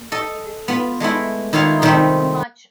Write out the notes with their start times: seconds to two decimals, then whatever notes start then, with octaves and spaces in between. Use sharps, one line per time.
0.12 A4 D#5
0.68 B3 F4 B5
1.00 G#3 A3 B3 E4
1.53 D#3 E4 F4 C#5 F5
1.82 C3 D#3 G3 A3 C4